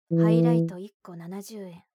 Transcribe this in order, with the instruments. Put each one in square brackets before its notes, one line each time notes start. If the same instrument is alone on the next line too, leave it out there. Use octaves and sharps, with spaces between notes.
[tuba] E3